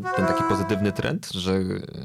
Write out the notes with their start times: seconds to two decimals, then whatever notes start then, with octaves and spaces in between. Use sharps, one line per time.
0.04 F#4
0.13 C5
0.21 E4